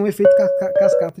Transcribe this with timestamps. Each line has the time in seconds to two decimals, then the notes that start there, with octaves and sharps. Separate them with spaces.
0.25 C#5
0.76 D5
0.84 C#5
0.92 B4